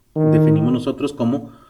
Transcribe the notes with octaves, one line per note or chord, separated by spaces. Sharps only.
D#3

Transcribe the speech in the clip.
definimos nosotros como